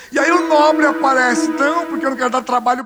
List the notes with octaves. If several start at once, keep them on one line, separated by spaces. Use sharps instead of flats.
D#4 E4 B4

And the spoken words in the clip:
E aí o nobre aparece. Não, porque eu não quero dar trabalho